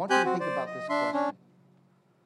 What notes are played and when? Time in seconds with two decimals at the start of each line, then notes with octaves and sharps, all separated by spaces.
0.10 C4 G4 G#5 F#6 G6
0.24 C4 F#4
0.40 C5 D5
0.66 D#5
0.89 D4 E5 C6
1.13 C#4 D4